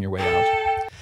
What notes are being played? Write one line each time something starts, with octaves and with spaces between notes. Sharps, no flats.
A4 G5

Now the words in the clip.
your way out.